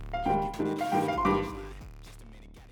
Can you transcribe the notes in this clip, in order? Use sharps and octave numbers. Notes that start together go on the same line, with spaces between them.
F5
G#2 D#3 G3 G5
G#2 D#3 G3
F5
G2 D#3 G3 G5
F5
C6
G2 D#3 G3 D6